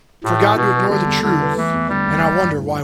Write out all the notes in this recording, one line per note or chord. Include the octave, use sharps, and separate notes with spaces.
A2 G4
E3
B2 B3
B4
D3 G3
E2
D3 E3
B3
E3 A3
E2
D3 G3
E2
A3
G2
E3